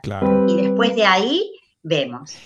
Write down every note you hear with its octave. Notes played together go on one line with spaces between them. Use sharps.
G3 C4 B4